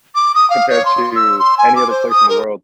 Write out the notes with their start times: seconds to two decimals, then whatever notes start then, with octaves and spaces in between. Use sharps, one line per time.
0.15 D6
0.35 D#6
0.50 F5
0.70 C#5
0.85 C6
1.15 E6
1.39 C6
1.58 G#5
1.75 D6
1.90 C5
2.10 D#6
2.29 A#4